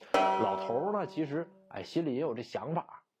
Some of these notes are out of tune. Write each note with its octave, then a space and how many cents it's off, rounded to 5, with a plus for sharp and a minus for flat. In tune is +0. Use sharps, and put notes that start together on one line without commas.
G3 -40 E5 +0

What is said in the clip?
老头呢，其实哎心里也有这想法，